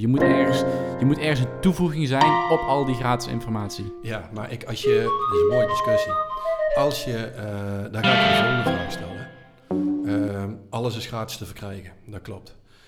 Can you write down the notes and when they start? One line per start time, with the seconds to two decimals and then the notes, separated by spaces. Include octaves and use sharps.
0.17 F#1 C3 F4 C5 A#6
2.21 F4 A#5 D6 B6
4.84 G#4
5.06 C#6
5.20 D#6
5.33 G#4
5.50 D#5
5.69 C6
5.86 D#5
6.09 D#6
6.29 C6
6.44 E5
6.58 D#5
6.70 D5
8.04 G3 A3 F5
8.66 E3 C4 G#6
9.71 F#2 D4